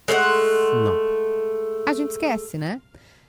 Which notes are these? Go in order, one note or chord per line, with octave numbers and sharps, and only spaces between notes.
G#3 A3 E5 F#5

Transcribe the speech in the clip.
Não. a gente esquece, né?